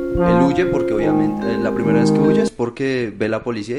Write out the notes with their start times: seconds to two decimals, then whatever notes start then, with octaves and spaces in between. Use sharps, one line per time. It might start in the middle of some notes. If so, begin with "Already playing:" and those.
Already playing: C#4 F4 C5
0.17 F3 C#4
0.58 F4 C5
0.99 D#3 G#3
1.41 C4 G4 A#4
1.83 D#3 G#3
2.24 C4 G4 A#4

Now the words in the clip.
él huye porque obviamente, eh, la primera vez que huye es porque ve la policía